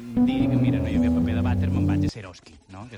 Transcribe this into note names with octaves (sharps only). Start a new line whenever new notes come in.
B3
C4
B2 C#4
C4
E2 C#4
E2 B3
F#2
F#2
D3